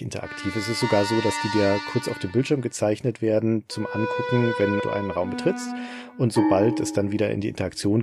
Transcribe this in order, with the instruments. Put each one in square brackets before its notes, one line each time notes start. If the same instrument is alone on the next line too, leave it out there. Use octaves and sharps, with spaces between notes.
[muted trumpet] D4
[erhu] A#5
[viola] B4
B3
[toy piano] D#4 E4 G#4 C#5 G#5